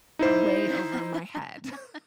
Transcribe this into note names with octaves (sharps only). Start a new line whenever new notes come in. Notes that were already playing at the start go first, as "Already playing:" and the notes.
D#4 E4 C5